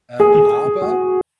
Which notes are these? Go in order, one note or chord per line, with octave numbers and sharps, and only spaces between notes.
G#4
F#4